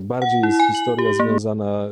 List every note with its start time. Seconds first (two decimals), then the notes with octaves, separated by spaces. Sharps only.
0.22 F#5
0.43 E4
0.60 G#5
0.75 F#7
0.99 G4
1.20 A#3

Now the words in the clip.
bardziej jest historia związana